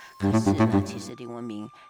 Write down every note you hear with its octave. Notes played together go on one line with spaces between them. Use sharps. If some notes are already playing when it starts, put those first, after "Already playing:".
G2
A2
G2
A2
G2